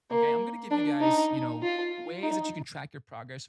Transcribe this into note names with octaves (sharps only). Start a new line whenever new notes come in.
A#3
D4
D#4
F4
D#4